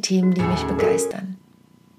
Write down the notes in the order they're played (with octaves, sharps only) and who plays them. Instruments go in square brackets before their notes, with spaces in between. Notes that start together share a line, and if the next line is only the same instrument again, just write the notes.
[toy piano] F#4
[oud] D#2 A2 C#3
[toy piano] A#5
[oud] C#4 [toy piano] F#4 A4 A#4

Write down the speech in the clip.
Themen, die mich begeistern.